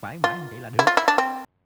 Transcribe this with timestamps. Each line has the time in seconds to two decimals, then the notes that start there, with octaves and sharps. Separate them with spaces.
0.24 F4
0.79 E4
0.87 F4
0.97 E4
1.08 D4
1.18 C4